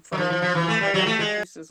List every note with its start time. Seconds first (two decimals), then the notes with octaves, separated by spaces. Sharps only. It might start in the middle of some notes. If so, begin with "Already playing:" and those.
0.12 F#3
0.18 F3
0.30 F3
0.42 F3
0.55 E3
0.68 A3
0.81 G3
0.94 F#3
1.06 A3
1.19 G#3